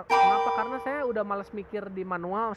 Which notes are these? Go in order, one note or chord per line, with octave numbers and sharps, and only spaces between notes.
A#4 G5 B5 D6